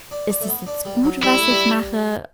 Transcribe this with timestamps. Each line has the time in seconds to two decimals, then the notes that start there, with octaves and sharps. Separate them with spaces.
0.11 D4
0.30 D4
0.41 A3
0.48 B3
0.67 D4
0.85 G3
1.04 F#3
1.23 G3 E4
1.37 A3
1.50 G3